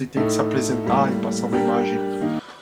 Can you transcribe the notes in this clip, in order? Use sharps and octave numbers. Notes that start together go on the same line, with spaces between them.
A2 A3 D#4 A4
A2 G3 A#3
G3 D4 G4 A#4
D#3 A#3 D#4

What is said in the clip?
ele tem que se apresentar e passar uma imagem.